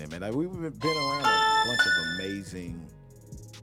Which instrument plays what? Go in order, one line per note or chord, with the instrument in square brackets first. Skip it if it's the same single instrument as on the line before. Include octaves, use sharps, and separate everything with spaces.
[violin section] C6
[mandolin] A4 F6 [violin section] A6
[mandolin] F#6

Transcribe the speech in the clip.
it, man. Like, we've been- been around a bunch of amazing,